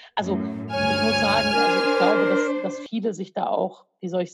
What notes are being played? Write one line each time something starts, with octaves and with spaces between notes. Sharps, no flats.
F#2 A2
D2 G2 C#5 G#5 F6
D4 A#4 C5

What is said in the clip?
also ich muss sagen, also ich glaube, dass dass viele sich da auch, wie soll ich